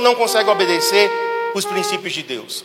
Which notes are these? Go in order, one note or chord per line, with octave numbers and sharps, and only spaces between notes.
G4
A#4
G#4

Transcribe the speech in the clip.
não consegue obedecer os princípios de Deus.